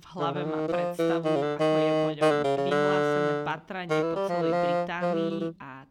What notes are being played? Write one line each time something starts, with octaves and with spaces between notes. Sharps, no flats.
D3
C#3
D3
D#3
E3
F3
E3
D#3
C#3
D3
D#3
D#3
D3
C#3
C#3
D3
D#3
E3
G3
F3
E3
F3
F3
E3
E3
E3